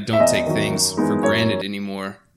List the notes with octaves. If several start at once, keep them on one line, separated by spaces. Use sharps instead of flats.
E5
E2 D#5
D#3 F#3
F#2
E3 G#3 B3 D#4
F#2 C#5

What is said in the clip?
of don't take things for granted anymore.